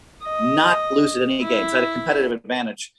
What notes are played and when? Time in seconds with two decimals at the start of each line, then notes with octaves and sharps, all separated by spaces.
0.23 D#5
1.42 E4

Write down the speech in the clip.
not lose at any games. I had a competitive advantage.